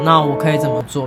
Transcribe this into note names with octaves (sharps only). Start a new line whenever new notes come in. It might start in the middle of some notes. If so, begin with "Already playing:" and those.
Already playing: F#3 C#4 A4 B4 C#5
A3 D#4